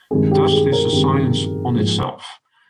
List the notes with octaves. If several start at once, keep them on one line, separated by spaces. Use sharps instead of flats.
G2 D#3 G#3 C4 G#4
G4
G#4
A#4
G2 D#3 G#3 C4 G4
G#2 F3 A#3